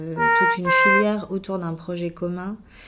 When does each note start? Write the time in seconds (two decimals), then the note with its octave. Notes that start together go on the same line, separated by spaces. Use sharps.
0.18 A#4
0.67 C5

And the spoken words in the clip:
toute une filière autour d'un projet commun.